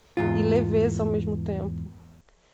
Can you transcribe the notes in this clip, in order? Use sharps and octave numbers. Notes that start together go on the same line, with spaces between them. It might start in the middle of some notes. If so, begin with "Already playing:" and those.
E2 G#2 F4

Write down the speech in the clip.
e leveza ao mesmo tempo.